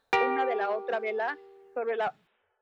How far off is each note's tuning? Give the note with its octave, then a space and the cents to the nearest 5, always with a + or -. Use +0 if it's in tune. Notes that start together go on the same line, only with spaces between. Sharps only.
G4 +0 A#4 +25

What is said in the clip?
una de la otra vela sobre la